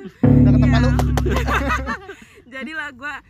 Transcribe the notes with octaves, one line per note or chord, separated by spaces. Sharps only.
C2 G#2 C#3 B3